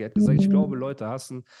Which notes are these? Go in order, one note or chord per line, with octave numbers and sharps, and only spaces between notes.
G#3
D3
G3